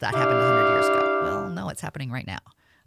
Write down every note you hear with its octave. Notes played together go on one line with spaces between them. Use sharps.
D4 E4 G4 F5